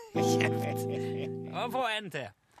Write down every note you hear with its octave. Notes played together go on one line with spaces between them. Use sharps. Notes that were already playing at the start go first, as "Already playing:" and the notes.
A2 E3 B3 G4